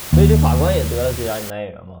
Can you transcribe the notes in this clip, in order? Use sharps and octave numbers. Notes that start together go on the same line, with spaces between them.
D#2